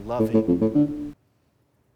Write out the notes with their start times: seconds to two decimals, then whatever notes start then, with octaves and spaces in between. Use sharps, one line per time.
0.19 A2
0.34 A2
0.48 F2
0.61 A2
0.75 D3